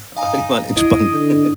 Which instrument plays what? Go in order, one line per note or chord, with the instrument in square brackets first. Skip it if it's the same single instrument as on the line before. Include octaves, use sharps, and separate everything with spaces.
[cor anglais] D#4 [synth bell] F5 G#5 A#5
[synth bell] E4 [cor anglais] D#5
[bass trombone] D3